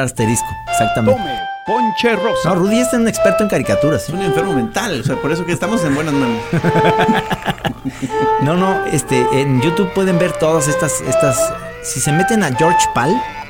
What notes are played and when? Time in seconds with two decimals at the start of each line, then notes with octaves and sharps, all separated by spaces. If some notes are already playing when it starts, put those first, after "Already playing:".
0.18 A5
0.68 F5
1.17 G5
1.67 A5
2.15 C5
2.65 E5
3.15 E5
3.64 D5
4.14 G4
5.12 A#4
5.62 C5
6.12 A#4
6.61 A4
8.10 A4
8.59 G4
9.08 A4
9.58 A#4
10.08 D5
10.57 C5
11.07 E5
12.05 G5
12.55 A5
13.04 A5